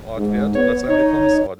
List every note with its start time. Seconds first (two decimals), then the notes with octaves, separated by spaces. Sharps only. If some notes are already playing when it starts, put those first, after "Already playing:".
0.17 G#2
0.55 B3 C#5
0.90 D#4 C#5